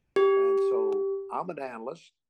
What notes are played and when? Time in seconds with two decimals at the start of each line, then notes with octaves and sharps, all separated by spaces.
0.16 G4